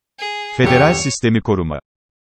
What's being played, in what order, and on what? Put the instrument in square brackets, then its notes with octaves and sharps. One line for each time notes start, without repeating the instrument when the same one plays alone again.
[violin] G#4
[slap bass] E2 G2 A#2 [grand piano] D3 G4 [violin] C#5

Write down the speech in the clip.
Federal sistemi koruma.